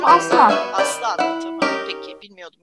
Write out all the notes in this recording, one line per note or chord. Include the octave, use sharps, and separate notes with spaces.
E3 F#3 G4 G5
E3 F#3 B3 D#4
B3 F#4 E5 F5 G#5
D#3 D5 G5 B5
E4 F#5
C#4 D#4 G4 A#4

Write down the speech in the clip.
burcun? Aslan. Aslan. Tamam. Peki. Bilmiyordum